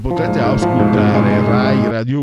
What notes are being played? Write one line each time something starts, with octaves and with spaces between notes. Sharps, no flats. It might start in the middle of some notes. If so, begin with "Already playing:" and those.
F3
A#2
G#2
A#2
G#2
A2 F3
G#2 B2
G#2 C3
A#2 G#3
G#3
G#2
G#3